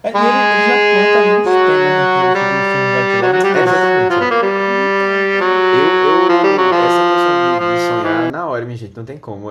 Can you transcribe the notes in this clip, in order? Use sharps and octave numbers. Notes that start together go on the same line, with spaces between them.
G#3 G#4
F#3 F#4
F#4
G3 G4
F#3 F#4
F#3 F#4
G3 G4
F#3 F#4
F#3 F#4
F3 F4
B3
A#3
G3
F#3
F3
G3
F#3
F3
F3
E3